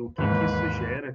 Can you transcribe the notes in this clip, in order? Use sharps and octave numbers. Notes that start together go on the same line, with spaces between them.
D#2 G#2 E3 B4